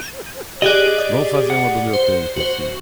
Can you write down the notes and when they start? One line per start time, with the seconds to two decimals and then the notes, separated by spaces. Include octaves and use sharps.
0.62 G4 G#4 D5 D#5 F#6
1.50 F#5
1.93 C5
2.36 F#4 C5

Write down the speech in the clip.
Vamos fazer uma do meu tempo, assim, ó.